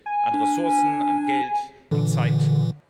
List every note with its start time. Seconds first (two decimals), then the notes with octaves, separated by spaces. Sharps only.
0.06 G#5
0.34 D4
1.91 A#2 D3 E3